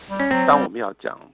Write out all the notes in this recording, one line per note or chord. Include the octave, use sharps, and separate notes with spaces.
G3
C#4
F#3 C4
G3